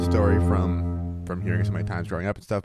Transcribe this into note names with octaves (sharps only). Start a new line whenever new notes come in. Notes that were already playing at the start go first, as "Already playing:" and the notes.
Already playing: F2
G#2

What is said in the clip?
story from from hearing it so many times growing up and stuff.